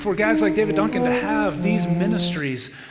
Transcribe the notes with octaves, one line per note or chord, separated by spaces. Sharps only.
D#4
D#3
B3
D4
F3
F3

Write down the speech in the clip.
for guys like David Duncan to have these ministries